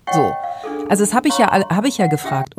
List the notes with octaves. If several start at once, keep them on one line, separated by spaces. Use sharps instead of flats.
C#5 D#5 F#5 G5 C#6
F5
D4 G#4 A4
C#5 F5 A#5 C6 C#6
F#5
C#4 G4 E5 G5